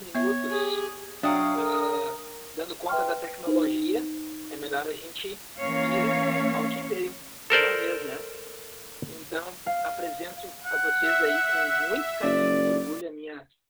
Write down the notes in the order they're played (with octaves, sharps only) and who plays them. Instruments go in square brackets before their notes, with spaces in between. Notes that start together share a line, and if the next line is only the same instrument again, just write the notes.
[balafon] B3 E5 [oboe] C#5
[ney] G4 [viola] G#4
[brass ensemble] F#3 F5 [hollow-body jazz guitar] D4 [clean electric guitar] E5 G5 [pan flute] D#6
[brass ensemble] A#4
[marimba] B4 E5 G5 C6 F6
D#4 C5
[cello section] E3 A#3 C#4 C#5 F5
[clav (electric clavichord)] A4 A#4 C5 D5
[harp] F5
[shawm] F#5
[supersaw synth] E5
[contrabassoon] F#1 [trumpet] D5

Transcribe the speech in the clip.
minutos uh, dando conta da tecnologia, é melhor a gente ir ao que veio de uma vez, né? Então, apresento a vocês aí com muito carinho, muito orgulho a minha